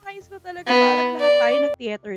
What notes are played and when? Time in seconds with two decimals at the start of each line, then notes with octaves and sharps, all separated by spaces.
0.67 B3
1.20 D5